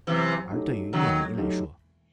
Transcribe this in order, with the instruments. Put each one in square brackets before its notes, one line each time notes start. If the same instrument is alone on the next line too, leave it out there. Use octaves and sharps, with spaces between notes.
[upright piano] F#2 [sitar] C3 E3
[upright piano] F#3 A3 D#4 G4
[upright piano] F#2 [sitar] D#3 F#3
[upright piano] F#3 A3 D#4 G4